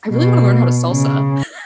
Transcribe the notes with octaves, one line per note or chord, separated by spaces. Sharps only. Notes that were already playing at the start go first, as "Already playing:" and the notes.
B2
C#3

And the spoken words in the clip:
I really want to learn how to salsa.